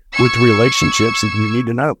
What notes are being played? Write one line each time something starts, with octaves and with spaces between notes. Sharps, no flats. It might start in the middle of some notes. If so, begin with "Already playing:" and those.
C#6 E6 G#6 C#7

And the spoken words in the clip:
with relationships that you need to know?